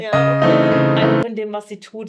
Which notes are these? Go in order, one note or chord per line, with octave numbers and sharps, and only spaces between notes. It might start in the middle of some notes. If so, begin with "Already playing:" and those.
C#3 D#5
E3 A3 C4 D#4
C#3
E3 A3 C4 D#4